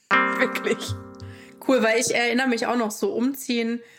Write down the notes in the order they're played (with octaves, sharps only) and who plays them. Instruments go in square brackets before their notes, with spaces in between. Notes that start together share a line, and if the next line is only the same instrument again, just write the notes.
[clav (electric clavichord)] G3 A#3 C4